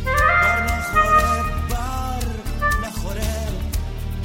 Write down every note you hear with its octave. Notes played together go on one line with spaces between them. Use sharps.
C5
D5
D#5
F5
D#5
D#5
D5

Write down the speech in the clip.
بر نخوره بر نخوره.